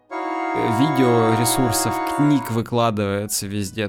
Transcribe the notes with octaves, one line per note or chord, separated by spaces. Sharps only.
D#4 E4 F#4 C#5 F5 C#6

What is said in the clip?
видеоресурсов, книг выкладывается везде.